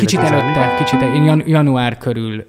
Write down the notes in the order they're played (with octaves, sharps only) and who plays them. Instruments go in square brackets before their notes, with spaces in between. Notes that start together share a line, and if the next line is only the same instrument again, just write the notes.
[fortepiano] F4 A4 F#5 [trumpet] B4 [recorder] G5
[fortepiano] F2 B3 F#5
[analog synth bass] C4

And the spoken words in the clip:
Kicsit gyüzelmi, előtte, kicsit, én jan, január körül...